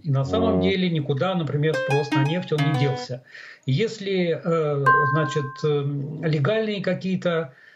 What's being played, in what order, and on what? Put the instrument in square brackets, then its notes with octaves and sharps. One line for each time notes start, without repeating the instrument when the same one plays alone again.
[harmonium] F#2
[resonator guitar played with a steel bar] C5
G#5
D#4
G#5
C#3
B3
[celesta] C6 G6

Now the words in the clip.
И на самом деле никуда, например, спрос на нефть, он не делся. Если, э, значит, легальные какие-то